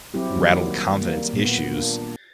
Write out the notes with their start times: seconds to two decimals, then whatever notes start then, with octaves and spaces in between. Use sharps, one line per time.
0.14 F#3 G3 C4 E4 G4
0.36 D#3 F#3 G3 A#3
0.98 G3 A#3
1.33 A#2 B3
1.71 A#3 D4